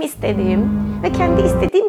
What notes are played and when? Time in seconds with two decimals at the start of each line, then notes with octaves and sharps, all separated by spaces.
0.16 G#1 D2 G2 G#3
1.08 A#1 F2 A2 F#3 G3 C4